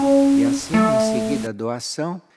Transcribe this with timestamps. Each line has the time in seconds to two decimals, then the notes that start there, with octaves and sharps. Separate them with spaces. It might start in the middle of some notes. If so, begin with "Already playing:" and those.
Already playing: C#4
0.74 A3